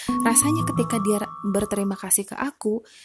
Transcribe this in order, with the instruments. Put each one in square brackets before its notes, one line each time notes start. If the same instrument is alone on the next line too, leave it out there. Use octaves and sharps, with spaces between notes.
[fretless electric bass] B3 [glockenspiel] C#6
[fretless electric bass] D4
[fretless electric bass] A2 [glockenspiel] D6
[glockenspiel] C#6
[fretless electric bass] E3 [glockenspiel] D6
[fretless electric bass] E3 [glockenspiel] E6
[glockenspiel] D6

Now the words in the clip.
rasanya ketika dia berterima kasih ke aku